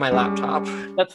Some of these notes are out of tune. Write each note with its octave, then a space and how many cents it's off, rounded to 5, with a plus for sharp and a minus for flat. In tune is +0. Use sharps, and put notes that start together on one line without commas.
G3 +20 C#4 +30 G#4 -10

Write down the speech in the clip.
my laptop. That's